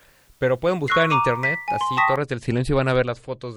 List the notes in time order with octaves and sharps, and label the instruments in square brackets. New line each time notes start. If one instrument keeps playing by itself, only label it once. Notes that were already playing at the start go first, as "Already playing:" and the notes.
[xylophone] C#6 E6 F#6 A#6 C7
A#5 D6 D#7
B6
G#5
C6
G5 A5 C#6 D#6 A#6 B6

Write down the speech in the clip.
Pero pueden buscar en internet, así torres del silencio y van a ver las fotos